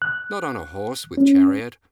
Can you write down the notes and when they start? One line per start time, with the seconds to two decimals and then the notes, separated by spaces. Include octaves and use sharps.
0.02 F#6
1.17 C#4